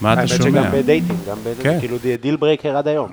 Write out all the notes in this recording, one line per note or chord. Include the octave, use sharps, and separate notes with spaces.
F3
F3
G#3
B3
F3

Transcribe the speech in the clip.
מה אתה האמת שומע? שגם בדייטים, גם באיזה, כן. כאילו deal breaker עד היום.